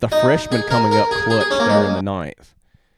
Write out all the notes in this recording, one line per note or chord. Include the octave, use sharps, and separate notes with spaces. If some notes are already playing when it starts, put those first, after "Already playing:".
D#4
G#4
A#4
A#4
G#4
G#4
G#4
C#4
A#3
G#3